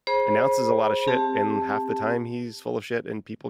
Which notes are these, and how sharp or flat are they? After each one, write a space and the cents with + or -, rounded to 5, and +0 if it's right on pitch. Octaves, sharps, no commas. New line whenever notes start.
G#4 +0 C5 +25 B5 -35
C4 +5 G4 +30 A5 +0